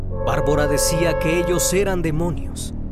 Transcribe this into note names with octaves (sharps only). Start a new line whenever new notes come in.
A4 C5 C#5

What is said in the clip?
Bárbara decía que ellos eran demonios